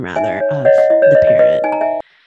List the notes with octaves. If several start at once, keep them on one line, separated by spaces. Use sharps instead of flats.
D#4 E5 G#5
C#5
C#5 D#5 F#5
D#5 F#5
E4 D#5
C#5
B4 D#5
D#5
B4 D#5
D#4 G#5
A#5
E5 G#5